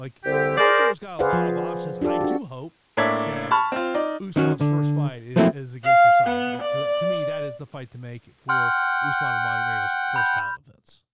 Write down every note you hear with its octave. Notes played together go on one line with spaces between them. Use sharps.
C2 D3 G4
G#4 A#4 C5 D5
G#4 B4 C5 D5 F5 F#5
F3
D4 F4 G4 A4 D5
D4 F#4
A2 A#3 D4 E5 G#6 B6
A5 B5 C#6 F6
C4 F4
D#4 D5
D#3 C#4 F#4
D3
F3 F#3 A3 A#3 C4 E4
F5
B3
D5
F#5 G5 C6 F6
B5 G6